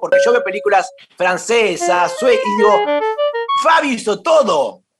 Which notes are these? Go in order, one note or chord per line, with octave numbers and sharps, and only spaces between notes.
C#5
F4
C5
D#5
C5
B5
A#4
G#4
D4
A4
D5
A#4
C#6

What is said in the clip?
porque yo veo películas francesas, suecas, y digo, Fabio hizo todo.